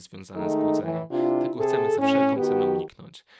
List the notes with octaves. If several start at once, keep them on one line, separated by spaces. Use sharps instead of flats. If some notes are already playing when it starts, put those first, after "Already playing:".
D#3 G#3 A3 D#4
A2 E3
C3 D4 E4 F4
C3 G#4 A4
A2 C#4
D#3 B3 F#4 G4